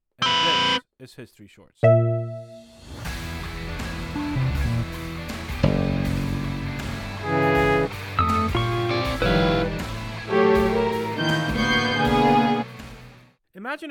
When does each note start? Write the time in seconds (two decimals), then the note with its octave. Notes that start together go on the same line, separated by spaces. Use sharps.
0.22 C4 B4
1.83 A#2 E5
4.16 D4
4.36 C3
4.51 C#2
4.64 A#2
5.63 F#1
7.24 C#3 E3 G#4
8.19 F2 A3 D#6 E6
8.55 A#2 F4 C#6
8.90 C4 D5
9.22 F#1 D#3 F3 G3 E4 B4 C#5 F5
10.29 F#3 A3 G4 A4 C#5
10.72 A#4
11.17 D#3 E3 A#3 G6
11.53 D2 A#3 B3 C#6 G6 C7
11.97 D3 A#3 B3 G#4